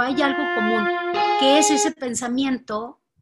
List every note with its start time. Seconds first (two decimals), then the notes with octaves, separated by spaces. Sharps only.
0.12 F4
1.14 G#4 G#5